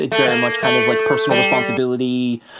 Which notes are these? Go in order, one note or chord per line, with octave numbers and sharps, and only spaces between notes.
A3
A#3
A3
G3